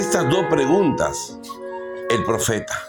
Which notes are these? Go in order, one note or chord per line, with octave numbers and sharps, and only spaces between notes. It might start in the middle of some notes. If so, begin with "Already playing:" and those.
Already playing: F4 G#4 B4
A#5
C#6
F#4 C#5 B5
A#5
B5
C#6